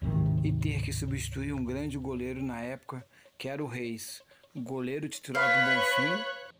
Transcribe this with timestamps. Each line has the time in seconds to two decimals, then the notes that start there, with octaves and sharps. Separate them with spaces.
0.01 D1 G#1 C3 D#3
5.35 B4 C#5 F5 F#6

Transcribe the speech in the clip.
e ter que substituir um grande goleiro na época, que era o Reis, goleiro titular do Bonfim,